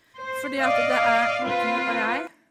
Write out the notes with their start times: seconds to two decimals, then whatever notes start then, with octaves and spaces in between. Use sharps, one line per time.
0.19 C5
0.61 D5 D#5 F5
1.43 C4 F4 B4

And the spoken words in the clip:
fordi at det er du og jeg